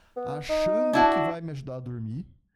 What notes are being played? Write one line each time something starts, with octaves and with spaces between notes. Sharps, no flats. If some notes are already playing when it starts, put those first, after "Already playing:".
B3
D#4
D4 E4 F#4